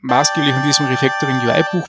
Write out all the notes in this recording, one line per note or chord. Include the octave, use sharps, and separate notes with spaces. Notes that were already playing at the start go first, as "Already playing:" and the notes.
D5 G5 A5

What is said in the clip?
maßgeblich an diesem Refactoring UI-Buch